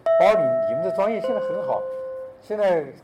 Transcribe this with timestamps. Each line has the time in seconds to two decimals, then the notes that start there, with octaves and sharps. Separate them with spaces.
0.06 E5
1.24 C5